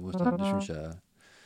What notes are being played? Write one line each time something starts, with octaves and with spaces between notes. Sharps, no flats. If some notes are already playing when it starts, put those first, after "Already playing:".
F#3
F3
B3
F3
G3